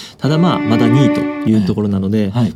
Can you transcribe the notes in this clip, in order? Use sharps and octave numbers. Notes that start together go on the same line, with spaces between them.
D4 F#4